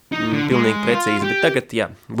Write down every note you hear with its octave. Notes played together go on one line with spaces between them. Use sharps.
D#4
D3
G#3
F4
G4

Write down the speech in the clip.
mm, pilnīgi precīzi, bet tagad, jā,